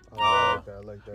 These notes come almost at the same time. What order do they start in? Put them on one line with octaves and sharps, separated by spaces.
A#5 D6 C6 B4